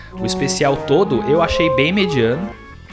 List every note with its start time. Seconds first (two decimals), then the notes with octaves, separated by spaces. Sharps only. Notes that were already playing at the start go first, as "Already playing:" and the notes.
0.12 F#3
0.61 D#3
1.03 G#3
1.45 C5
1.90 G#4
2.21 A#2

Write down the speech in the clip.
O especial todo eu achei bem mediano.